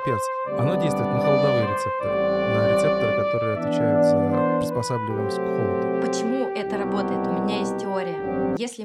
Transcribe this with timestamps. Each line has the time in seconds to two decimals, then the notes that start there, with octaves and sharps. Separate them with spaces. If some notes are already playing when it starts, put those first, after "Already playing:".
Already playing: C5
0.46 D2 C3 G3 B3 D4 D5
1.24 D5
1.62 C5
2.01 A1 A2 G3 C4 F#4 D5
3.55 E3 B3 D4 E5
3.94 D5
4.32 C5
4.70 B4
5.09 C3 F#3 A3 C4 G4
6.63 C2 B2 F#3
7.41 G4
8.18 A1 G2 F#3 C4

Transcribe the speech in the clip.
перца, оно действует на холодовые рецепторы на рецепторы, которые отвечают за приспосабливаемость к холоду. Почему это работает? У меня есть теория. Если